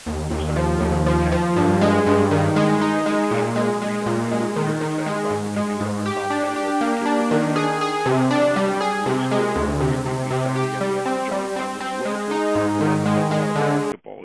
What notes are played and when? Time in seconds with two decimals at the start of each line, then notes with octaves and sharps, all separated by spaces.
0.06 D#2
0.31 D#2
0.56 F3
0.81 D#2
1.06 F3
1.32 F3
1.56 G2
1.81 G#3
2.06 G2
2.31 D#3
2.56 G#3
2.81 D#4
3.06 G#3
3.31 A#2
3.56 G#3
3.82 G#3
4.06 A#2
4.31 G#3
4.56 D#3
4.81 D#3
5.06 G#3
5.30 G#2
5.56 G#3
5.80 G#2
6.06 G4
6.30 D4
6.56 G4
6.81 A#3
7.06 D4
7.31 D#3
7.56 G#4
7.81 G#4
8.06 C3
8.31 D4
8.56 G3
8.81 G#4
9.06 C3
9.31 G#3
9.56 D2
9.80 C3
10.06 C3
10.31 C3
10.56 G4
10.81 G3
11.06 C4
11.31 G3
11.56 C4
11.80 C4
12.05 G#3
12.31 D#4
12.55 G#2
12.81 D#3
13.06 G#3
13.31 G#3
13.55 D3